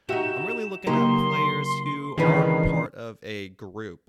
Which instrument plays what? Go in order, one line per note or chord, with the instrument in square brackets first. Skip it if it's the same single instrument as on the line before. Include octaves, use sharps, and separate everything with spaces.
[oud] D#4 F#4 [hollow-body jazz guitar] G4 E5 [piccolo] E7
[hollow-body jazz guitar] C#3 F#3 G4 [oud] A#3 D#4 [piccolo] C6
[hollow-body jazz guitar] C#2 E3 G#4 [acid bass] D#3 [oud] C#4 D4 B4 [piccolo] C7